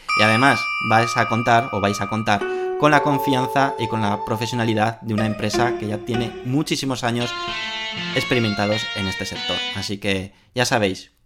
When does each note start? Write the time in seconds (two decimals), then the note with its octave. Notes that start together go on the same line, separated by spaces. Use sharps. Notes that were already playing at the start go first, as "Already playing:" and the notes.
0.09 D6 D#6 D7
2.41 F#4
2.93 G4 A4 C#5 A5
5.18 D#5
5.54 F4
6.14 F#4
7.21 F4
7.48 A3
7.97 F3
8.13 C#5
8.33 F5
8.72 A#4
9.36 B3